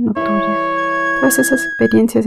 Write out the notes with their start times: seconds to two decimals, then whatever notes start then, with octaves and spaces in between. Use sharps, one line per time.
0.16 E3 G3 E4 C#5
0.77 G#6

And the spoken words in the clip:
no tuya. Todas esas experiencias